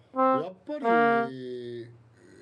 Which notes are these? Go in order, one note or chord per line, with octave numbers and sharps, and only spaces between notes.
C4
A#3